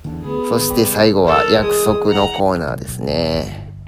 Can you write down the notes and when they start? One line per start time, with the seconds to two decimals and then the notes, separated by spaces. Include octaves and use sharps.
0.21 B3 G#4
1.24 A4 A#4
1.59 G#3 D#6
2.08 F#5 A#5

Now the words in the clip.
そして最後は約束のコーナーですね。